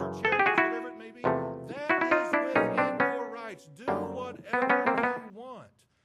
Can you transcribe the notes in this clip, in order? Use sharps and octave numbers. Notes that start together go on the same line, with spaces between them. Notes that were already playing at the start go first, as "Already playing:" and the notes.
Already playing: F#2 C#3 E3
A4
G#4
G4
F#4 G#4
E4 F#4
E2 C3 F3 A3
E4 F#4
E4
D#4 F4
D4 E4
B1 A#2 G3 A#3 C#4 D#4
C4 D4
B3 C#4
F#2 D3 G3 A#3
B3
C4
B3 C#4
A#3 C4
A#3
B3